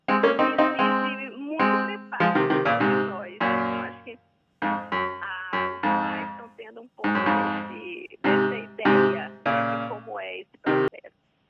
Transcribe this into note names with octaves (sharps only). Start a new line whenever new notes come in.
G#3 C4
A#3 C#4
C4 D#4
C4 D#4
G#3 C4
G#3 C4
F3 G#3
C3 D#3
C3 D#3
A#2 C#3
G#2 C3
F#2 A#2
F2 G#2
F#2
F#2
F2 G#2
G#2
F#2
F2 G#2
G#2 C3
G#2 C3
A#2 C#3
C3 D#3